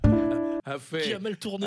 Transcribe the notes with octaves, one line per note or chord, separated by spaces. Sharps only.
A2 D4
E4